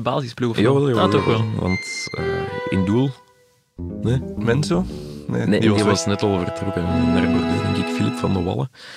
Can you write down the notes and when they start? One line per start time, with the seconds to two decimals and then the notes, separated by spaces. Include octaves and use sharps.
0.94 G#3 B4 C#5
1.18 A#4
1.68 C7
2.19 G4
2.51 B4
3.79 F2
3.90 G#2
4.07 E2
4.22 G3
4.37 G#2
4.52 G2
4.74 A#1
4.89 D2
5.75 E3
6.85 B3 G#4 E6